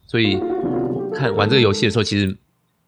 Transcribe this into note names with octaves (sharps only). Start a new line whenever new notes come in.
F4
F#4
F4
F#4
F4
C3 D#3 F#3 B3 D4 F#4
F4
G4
A4
A#4
G#2 D#3 G#3 A4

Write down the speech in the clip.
所以我看玩这个游戏的时候，其实